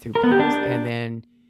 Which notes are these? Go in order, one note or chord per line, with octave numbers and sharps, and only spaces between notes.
A#4
B3
G4
D4